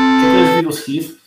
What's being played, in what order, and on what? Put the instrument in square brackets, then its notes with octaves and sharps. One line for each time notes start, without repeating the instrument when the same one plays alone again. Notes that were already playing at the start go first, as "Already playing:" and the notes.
Already playing: [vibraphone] C4 [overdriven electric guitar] A4
[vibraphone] B4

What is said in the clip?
Czy to jest wirus HIV?